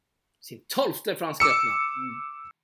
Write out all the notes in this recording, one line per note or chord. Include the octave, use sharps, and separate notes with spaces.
D6 E6 C#7